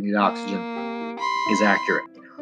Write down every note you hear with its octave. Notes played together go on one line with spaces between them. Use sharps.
A#3
B5 C6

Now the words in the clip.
need oxygen is accurate.